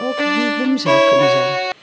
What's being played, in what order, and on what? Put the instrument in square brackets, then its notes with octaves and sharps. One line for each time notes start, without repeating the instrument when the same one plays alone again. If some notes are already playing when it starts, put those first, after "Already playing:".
Already playing: [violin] D5
[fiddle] D4
[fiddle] E4 [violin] C#5
[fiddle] F#4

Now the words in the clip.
ook he, him zou kunnen zijn.